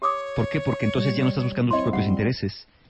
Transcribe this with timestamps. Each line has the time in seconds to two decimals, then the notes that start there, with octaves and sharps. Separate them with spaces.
0.02 G4 C#5 D6 D#6
0.97 G3
1.71 C4 E4 C#5 D#5 C6
1.93 G3 F#5 C6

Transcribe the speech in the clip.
¿Por qué? Porque entonces ya no estás buscando tus propios intereses.